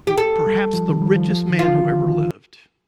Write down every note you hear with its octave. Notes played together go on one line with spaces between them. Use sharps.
G4
A4
G3
F3
D#3
G3
F3
F3
D#3
F4
D3
D3
D#3